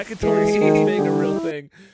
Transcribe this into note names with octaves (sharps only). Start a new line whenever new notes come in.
E3 G#3 G#4
D#3
D3 G3 G4
D#4
E4